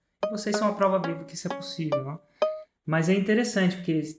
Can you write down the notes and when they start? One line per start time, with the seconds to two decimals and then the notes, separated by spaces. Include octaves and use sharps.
0.23 D#5
0.54 G#3
1.04 C#4
1.50 C#4
1.92 D5
2.42 D#5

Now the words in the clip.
E vocês são a prova viva que isso é possível. Não? Mas é interessante porque